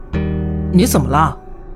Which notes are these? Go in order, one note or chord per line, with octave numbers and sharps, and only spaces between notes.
D#2 D#3 G3